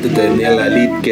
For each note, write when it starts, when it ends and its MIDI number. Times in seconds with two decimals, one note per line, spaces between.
0.13 0.33 64
0.13 0.33 69
0.13 0.33 70
0.13 0.33 77
0.28 0.41 66
0.43 0.54 70
0.43 0.53 76
0.43 0.58 78
0.43 0.53 92
0.58 0.93 61
0.58 0.67 72
0.58 0.81 74
0.58 0.81 91
0.71 0.89 76
0.87 0.97 64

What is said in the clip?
te- tenía la Elite que